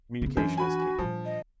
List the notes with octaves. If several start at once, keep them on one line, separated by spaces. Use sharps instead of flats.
C#3 B3
F#2 E3 D4
F#4 G#5 B5
A#2 F3 G3
D#5